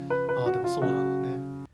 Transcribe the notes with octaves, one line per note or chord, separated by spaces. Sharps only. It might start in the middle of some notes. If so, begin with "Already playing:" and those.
Already playing: C#3 F3
B4
B4
F#4
F4
C#3 F#3 F#4